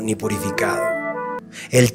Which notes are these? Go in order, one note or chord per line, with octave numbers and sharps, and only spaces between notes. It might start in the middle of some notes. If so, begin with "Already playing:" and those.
D4
B4
F4
E5
D4
B4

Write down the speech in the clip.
ni purificado. El